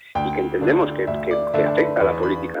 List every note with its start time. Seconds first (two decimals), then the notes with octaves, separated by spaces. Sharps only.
0.15 D2 G5
0.61 D3 A3 D4
1.07 D2 E5
1.31 D5
1.53 D3 A3 D4 E5
1.76 B4
2.00 E2 B4
2.23 B5